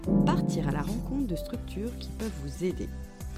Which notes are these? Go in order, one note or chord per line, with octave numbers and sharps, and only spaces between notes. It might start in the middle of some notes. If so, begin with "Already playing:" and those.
D3 E3 F3 G3 A#3 C#4
D5